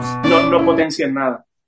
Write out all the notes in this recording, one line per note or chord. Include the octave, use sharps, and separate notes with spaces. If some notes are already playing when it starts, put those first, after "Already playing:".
Already playing: B2
C#4 D5
E4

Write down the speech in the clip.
no, no potencian nada.